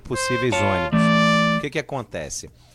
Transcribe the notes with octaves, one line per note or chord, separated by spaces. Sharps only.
C5
F4 C#5 A5
E3 A3 D5